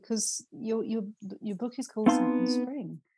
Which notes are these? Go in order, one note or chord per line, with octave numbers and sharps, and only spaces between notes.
B3 C4 D#4 F5 A5 C6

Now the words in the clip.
because your your your book is called Second Spring,